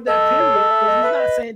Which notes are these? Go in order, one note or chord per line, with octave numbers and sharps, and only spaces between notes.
A4 D#5
C#5
D#5
E5
D#5
B4 E5
D#5